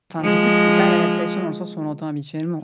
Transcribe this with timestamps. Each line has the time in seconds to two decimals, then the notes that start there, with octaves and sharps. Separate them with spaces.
0.21 F3 G#3